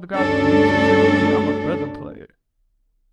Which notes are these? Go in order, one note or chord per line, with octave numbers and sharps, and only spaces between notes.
D2 G2 C#4 D4 A4